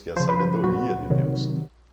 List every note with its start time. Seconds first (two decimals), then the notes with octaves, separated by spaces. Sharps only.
0.16 F3 C5
0.20 C#3
0.29 B4
0.39 B4
0.64 A#2 F#3 F#4
1.10 C3 D#3 F#3